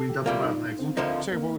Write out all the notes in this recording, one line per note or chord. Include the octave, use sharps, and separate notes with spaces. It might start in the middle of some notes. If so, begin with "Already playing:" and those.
Already playing: A4
G4
D2 D3 G3 A#3 F4
D#4
C4
D2 D3 F3 A#3 D#4
A#3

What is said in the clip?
build-up του Παναθηναϊκού. Ξέρει, που-